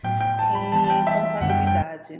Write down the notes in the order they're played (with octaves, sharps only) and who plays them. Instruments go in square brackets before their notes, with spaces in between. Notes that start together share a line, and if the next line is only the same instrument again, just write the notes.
[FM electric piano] A2 F#3 B3 [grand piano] G5
[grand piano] G5
A5
B5
[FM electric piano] E3 G3 B3 [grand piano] A5
[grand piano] A5
G5
E5
[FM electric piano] F#2 D3 G3 B3 [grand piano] F#5
[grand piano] G5
G5